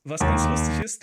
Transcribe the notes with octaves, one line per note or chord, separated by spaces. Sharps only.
D#2